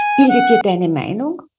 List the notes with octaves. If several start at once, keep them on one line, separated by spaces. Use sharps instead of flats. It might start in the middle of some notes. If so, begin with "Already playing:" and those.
Already playing: G#5
F#5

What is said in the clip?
Bilde dir deine Meinung.